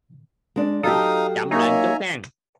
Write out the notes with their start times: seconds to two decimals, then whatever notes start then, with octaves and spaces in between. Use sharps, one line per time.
0.56 G#3 D4
0.83 F#3 D#4 G4 A4 F5 D#6
1.51 A#3 D#4 C#5 E5 G#5 A#5